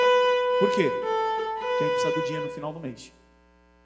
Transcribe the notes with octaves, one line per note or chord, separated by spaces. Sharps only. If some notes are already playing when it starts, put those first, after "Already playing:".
Already playing: B4
B4
A4
B4